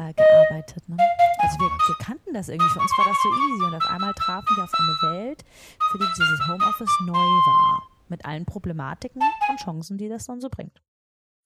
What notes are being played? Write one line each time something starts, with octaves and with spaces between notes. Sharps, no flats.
D#5
F5
F5
G#5
C#6
D#6
D#6
C#6
C6
C#6
C#6
C6
D6
C#6
D6
E6
E6
E6
D#6
E6
D#6
E6
F6
E6
D#6
D6
C6
A5
G#5